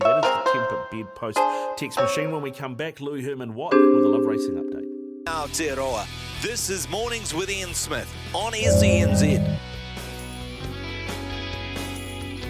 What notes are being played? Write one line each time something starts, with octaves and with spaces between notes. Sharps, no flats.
C#5 E5
G#3 C4 A#4
C5
D4 G#4 C5
C4 C#5
C4 D4 G4 G#4 C5
F2 G#2 C5 D5
D#3 G3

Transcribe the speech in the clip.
That is the Tempur Bedpost text machine. When we come back, Lou Herman Watt with a Love Racing update. Aotearoa. This is Mornings with Ian Smith on SENZ.